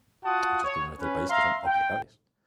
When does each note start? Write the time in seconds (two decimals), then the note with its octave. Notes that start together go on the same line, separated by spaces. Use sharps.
0.25 F4 F#4 F#5 A5 D#6
0.64 C#5
1.00 C#4 B4
1.30 E5 F5 A#5 C6
1.66 G5